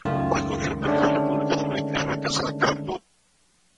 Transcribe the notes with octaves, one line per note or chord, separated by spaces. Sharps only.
C#2 F#2 D#3 A3 F4
D3 D#3 G#3 A3 C#4 D4